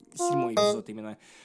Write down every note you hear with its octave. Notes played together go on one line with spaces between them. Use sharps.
F4
G#3